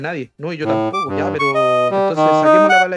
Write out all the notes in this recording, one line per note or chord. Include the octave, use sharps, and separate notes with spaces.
A2
D6
G2
C#6
D#5
G3
D#3
D#4
F#5